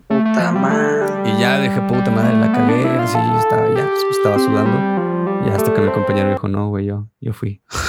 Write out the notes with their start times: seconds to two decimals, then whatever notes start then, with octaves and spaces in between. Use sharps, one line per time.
0.10 A3
0.25 A3
0.40 F3
0.55 G3
0.71 A3
1.01 G3
1.93 G3
2.23 A3
2.54 B3
2.69 D4
2.84 E4
2.99 F4
3.15 A4
3.75 G4
4.36 C4
4.66 G3
4.97 F3
5.27 G3
5.58 A3
5.88 C4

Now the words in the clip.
Puta madre. Y ya dije, puta madre, la cagué, así estaba, ya, pues me estaba sudando. Y hasta que mi compañero dijo, no, güey, yo, yo fui.